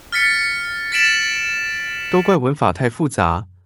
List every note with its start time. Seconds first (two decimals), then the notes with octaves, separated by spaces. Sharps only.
0.12 F6 A6 B6 C#7
0.92 A6 B6 D7 E7 F#7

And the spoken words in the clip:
都怪文法太复杂，